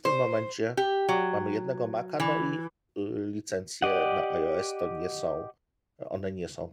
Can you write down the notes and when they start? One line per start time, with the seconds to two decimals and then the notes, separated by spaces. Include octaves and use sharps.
0.05 C5
0.77 G4
1.09 F#3
2.20 E3
3.82 G4 D5 D#5 F#5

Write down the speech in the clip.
tym momencie mamy jednego Maca, no i y, licencje na iOS to nie są, one nie są